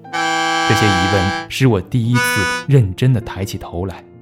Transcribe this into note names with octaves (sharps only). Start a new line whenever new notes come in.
E3 G5
B3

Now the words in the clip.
这些疑问使我第一次认真的抬起头来，